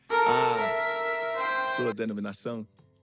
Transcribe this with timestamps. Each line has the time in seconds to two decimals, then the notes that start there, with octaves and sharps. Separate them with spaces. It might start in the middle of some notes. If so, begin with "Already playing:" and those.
0.10 A4 A#4
0.55 A#4 E5
1.36 C5 G5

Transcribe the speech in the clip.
A sua denominação